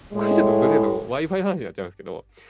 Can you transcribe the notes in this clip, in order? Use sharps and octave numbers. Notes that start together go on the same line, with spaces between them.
A2 G#3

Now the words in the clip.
これちょっとどっちかというと Wi-Fi の話になっちゃうんですけど